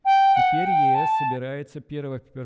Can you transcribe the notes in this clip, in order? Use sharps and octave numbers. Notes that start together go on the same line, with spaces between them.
G5
F#5
G5
A5